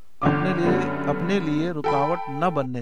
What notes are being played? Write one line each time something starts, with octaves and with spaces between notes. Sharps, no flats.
G1 D3 C#4 D6
F#2 D3 G3 A3 B3 C#4
A4 G5 B5